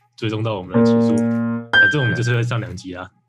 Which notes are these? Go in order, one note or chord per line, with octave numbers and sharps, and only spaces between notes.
A#2
G6